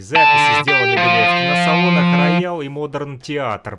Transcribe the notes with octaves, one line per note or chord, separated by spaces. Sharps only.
D3 A5
G4
F3